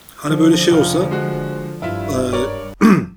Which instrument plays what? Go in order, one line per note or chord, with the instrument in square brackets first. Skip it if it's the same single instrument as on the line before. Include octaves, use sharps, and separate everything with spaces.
[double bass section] D3 F3
[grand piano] F1 F4
G#3 F#4
[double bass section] G2 [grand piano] E4 F4 E5
[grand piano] A#4 C#5 D5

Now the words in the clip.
Hani böyle şey olsa e,